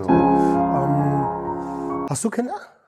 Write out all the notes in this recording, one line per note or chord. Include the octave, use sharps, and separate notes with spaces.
C#2 C#3 F3 G#5
F5
G#5
A#5
A#5
C#6